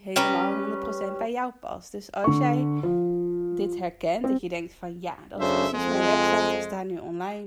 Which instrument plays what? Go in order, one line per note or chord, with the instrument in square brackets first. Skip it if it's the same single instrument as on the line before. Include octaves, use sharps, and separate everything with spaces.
[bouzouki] G3 C#4 B4 A#5
[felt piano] D3 C#6
F3
C4
[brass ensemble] F#2 C#3 D4 A4 C5 E5
F2 G#3